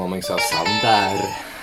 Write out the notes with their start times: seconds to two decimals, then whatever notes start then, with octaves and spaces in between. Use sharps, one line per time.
0.24 D5
0.38 A#4 G#5
0.52 B4 A#5
0.66 A4 A5
0.81 A5
0.95 A#5
1.08 A5
1.17 G#5
1.23 A5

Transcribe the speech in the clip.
om jeg sa 'Sander'.